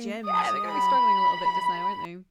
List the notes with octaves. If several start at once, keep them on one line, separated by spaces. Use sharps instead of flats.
D#6
B5